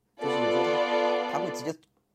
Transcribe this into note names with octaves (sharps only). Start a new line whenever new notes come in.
B3 F4 A4 D5